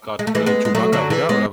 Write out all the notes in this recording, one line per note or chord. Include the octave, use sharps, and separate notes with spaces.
G#3
A3
E3 G#3
G#3 B3
G#3
F#3 A3
D3 F#3
E3 G#3
G#3 B3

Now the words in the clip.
gerade äh, Chewbacca wieder, oder